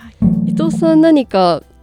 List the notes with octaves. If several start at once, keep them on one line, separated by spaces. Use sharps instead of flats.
E3 F#3 A3